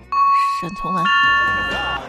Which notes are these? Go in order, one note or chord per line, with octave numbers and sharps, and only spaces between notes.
C#6
F6 A6 F7